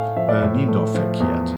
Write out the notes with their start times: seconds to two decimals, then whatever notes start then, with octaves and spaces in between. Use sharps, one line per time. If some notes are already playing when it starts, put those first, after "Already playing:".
Already playing: A2 A3 F5 G#5
0.16 F3 E5
0.29 D5
0.40 A2 E5
0.68 A3
0.94 F3
1.20 E2